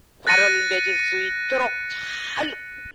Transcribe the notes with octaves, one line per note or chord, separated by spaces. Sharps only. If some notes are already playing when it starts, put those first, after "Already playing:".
F#6 A6 A#6 C#7 D#7